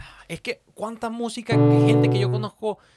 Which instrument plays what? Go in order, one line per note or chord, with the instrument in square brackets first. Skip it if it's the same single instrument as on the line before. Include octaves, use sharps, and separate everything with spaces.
[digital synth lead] B2 [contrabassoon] D3